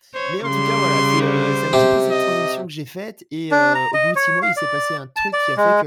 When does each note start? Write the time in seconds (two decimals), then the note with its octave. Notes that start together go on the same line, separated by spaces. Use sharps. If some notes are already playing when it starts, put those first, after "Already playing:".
0.14 C5 C#5
0.44 C#3 G3 C6
1.22 C5
1.73 C3 G4
2.10 D#5
3.51 D4
3.75 A#5
3.94 D#5
4.16 C#5
4.42 F5
4.57 D5
5.16 A5
5.33 D5
5.57 G#3